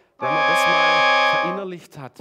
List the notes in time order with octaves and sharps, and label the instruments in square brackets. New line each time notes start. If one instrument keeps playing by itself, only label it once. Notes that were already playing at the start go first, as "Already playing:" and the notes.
[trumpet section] C4 C#5 D#5 G#5 D6